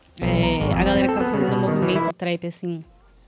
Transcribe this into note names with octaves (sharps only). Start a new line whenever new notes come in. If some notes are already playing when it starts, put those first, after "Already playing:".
B1
A#5
G#1
F2
C4
A4
B3
C#3
B2
D#3
E3
E4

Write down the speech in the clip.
É, a galera que tava fazendo o movimento trap, assim,